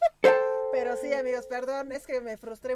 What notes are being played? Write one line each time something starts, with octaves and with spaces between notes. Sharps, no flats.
A4 C5 E5 G5 A5